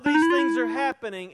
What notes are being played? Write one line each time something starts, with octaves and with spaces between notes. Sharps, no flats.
D4
D#4
E4
F4
E4